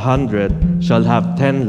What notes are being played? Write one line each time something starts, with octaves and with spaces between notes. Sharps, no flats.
F3
D#3
F3